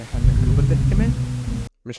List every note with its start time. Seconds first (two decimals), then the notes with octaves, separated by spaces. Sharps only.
0.14 B2
0.24 B2
0.36 C3
0.47 C#3
0.58 C#3
0.69 C#3
0.80 C3
0.93 A#2
0.98 B2
1.47 A#2